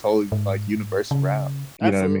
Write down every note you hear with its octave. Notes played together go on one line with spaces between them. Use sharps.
G#2
C#3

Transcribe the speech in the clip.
whole, like, universe around. You Absolutely.